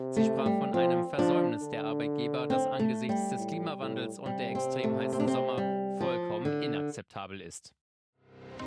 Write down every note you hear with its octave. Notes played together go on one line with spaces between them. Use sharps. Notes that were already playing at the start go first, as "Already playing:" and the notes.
Already playing: C3
A3
G3
F3 C4
F3 D4
D3
C4
A3
G3
A2
A2
C3 G3
C4
A3
C4
D4
C4
G3
F3
D3